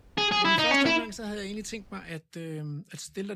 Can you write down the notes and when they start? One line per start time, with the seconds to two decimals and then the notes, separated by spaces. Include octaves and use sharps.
0.18 G#4
0.31 G#4
0.45 E4
0.58 D#4
0.71 C#4
0.86 E4